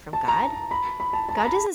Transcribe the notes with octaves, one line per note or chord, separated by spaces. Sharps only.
A5
A#5
B5
B5
A5
A5
A#5
B5